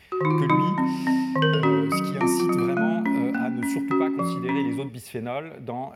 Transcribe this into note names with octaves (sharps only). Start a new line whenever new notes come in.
F#4
D#3 D#4
F4
F#3 D#4
C4
C4
D#3
A#4
A4
C#4 F#4
F#3
C4 F4
F4
F#3
F4
A3
C#4
A#3
C#4
C#4 F#4
F3
C#4